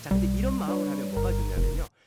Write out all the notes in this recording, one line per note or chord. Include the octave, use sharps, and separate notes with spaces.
B1 G3
D4 B4 C#5
G1 A#4
F1